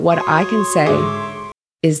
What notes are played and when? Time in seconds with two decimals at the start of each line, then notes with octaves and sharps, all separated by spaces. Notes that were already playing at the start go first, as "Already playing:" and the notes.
0.11 F#4 C#5 C6 D#6
0.86 G#2 D3 G#4 C#5 E5 D6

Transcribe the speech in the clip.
what I can say is